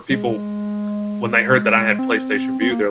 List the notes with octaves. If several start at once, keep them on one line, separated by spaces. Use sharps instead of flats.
F#3
G#3
C4
C4
A#3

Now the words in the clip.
people when they heard that I had PlayStation Vue, they're